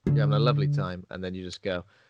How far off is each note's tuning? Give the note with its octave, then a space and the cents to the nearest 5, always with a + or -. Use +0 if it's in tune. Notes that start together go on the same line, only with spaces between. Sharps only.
D3 -30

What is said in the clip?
You're having a lovely time, and then you just go,